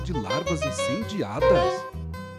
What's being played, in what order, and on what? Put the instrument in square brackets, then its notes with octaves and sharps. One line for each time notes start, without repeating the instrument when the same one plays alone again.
[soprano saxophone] A4
C5
C#5
D#5
C#5
[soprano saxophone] A#4 [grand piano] C5
[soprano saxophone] F4
F#4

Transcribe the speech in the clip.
de larvas incendiadas?